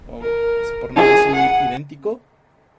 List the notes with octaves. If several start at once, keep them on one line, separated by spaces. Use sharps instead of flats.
A#4
G#4
F#5